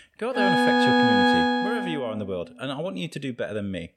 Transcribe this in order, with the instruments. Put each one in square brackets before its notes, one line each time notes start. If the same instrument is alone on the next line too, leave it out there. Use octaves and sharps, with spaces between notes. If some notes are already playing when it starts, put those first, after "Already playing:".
[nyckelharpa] B3 G#5